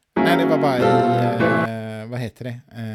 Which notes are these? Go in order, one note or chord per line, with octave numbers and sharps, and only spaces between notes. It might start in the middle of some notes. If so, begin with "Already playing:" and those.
F#3 A#3 C#4 E4 G#4
B2 G3 C4 F4 A4
C3 E3 A3 C4 E4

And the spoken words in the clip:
Nej, det var bara i, eh, vad heter det?